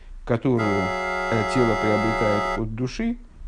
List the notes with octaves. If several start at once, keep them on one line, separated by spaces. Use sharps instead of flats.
F#3 G#4 E5 F5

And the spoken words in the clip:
которую э, тело приобретает от души,